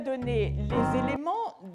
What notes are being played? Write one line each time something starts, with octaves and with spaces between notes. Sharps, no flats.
C#2
G1 D#3 F#3 C4